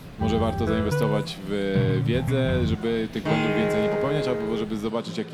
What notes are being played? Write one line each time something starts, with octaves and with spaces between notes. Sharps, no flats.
F#1 E2 G2 G4
E3
D3 B4
G2 A#2 C#3 G3
A#2 D3 E3 C#4
D#1
B2 C4
G1 F2
D#3 G#3